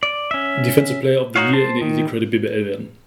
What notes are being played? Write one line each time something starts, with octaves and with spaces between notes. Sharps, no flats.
D5
C#4 E5
D#4 F#4 C#5 F5
C5 A5
D#3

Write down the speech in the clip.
Defensive Player of the Year in der Easy Credit BBL werden.